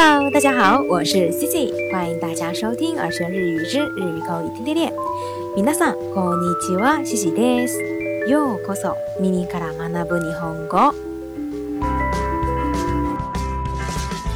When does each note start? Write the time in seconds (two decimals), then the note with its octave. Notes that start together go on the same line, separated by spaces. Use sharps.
0.01 G#4 F7
0.16 B4 E7
0.32 G#4
0.42 E7
0.48 D5
0.64 D4 D7
0.79 G#4
0.95 D4
1.11 D5
1.27 F4
1.43 B4
1.58 F4
1.74 D5
1.79 D7
1.90 E4 C7
2.06 B4
2.22 E4
2.38 D5
2.53 F4
2.68 B4
2.85 F4
3.00 D5
3.09 A6
3.16 E4 B6
3.32 A4
3.38 B6
3.48 E4
3.58 A6
3.63 C5
3.79 E4 F6
3.96 G#4
4.01 G#5
4.11 E4
4.21 A5
4.27 D5
4.42 E4
4.58 B4
4.74 E4
4.90 D5
4.98 C6
5.06 F4 B5
5.22 B4
5.37 F4
5.53 D5
5.69 F4
5.85 B4
6.01 F4
6.16 D5
6.27 D6
6.32 E4 E6
6.47 A4 E6
6.64 E4
6.79 D5 C7
6.95 E4
7.11 G#4
7.26 E4
7.42 D5
7.58 E4 B6
7.74 G#4
7.80 C7
7.89 E4
8.01 D7
8.06 D5
8.21 G#4 A6
8.37 B4
8.53 G#4
8.68 D5
8.84 D5
9.00 D5
9.16 G#4
9.32 G#4
9.48 G#4
9.63 B4
9.79 G#4
9.95 D5
10.10 D5 F6
10.26 D5
10.42 G#4
10.58 G#4
10.74 E4
10.90 G#4
11.06 E4
11.22 C5
11.37 D4
11.53 G#4
11.69 D4
11.84 C5
12.00 D5 B6
12.15 G#4
12.32 E4
12.47 B4
12.63 D4
12.79 F4
12.94 D4